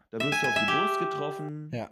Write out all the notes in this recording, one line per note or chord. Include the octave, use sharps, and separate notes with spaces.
E5
G#5
G#5
E5
G4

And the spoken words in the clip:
Da wirst du auf die Brust getroffen Ja.